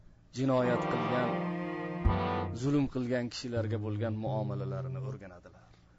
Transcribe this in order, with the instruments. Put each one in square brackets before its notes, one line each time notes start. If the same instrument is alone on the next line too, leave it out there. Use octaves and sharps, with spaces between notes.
[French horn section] D2 G2 G3 [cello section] D#3 F3
[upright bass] F#2 [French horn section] A2 G3 B3
[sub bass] G#2
C3